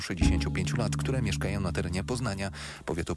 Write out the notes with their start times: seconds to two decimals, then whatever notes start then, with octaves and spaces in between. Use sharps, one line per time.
0.21 D2 C#4